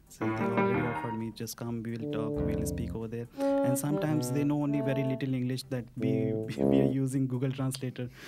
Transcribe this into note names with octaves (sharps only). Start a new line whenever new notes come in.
A2
G3
G3
D#2
A#5
D3
C2 F2
C#4
G3
B2
A3
A2
C#2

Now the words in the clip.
So they already offered me just come. We will talk. We will speak over there. And sometimes they know only very little English that we we are using Google Translator.